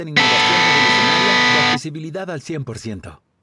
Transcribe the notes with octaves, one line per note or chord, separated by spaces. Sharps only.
B3 A4